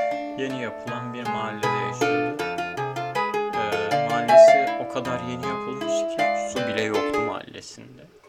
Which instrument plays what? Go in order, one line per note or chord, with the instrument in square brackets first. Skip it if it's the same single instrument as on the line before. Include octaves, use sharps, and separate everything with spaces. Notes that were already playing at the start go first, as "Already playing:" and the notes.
Already playing: [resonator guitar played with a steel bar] A3 D5 F5
D4
A3
B2
G#3
B2 G#4 B4
D4 F4 A4
F2 F4 A4
F4
C3 G#4
F4 A4
G#3 G#4 B4
G#4
F2 G#4
F4 A4
D3 D5 F5
D5 F5
A3 E5 G#5
D5 F5
E4
F2
G#3
E4
G#3 D5 F5
C4 B4 D5
D4 F4 A4
G#4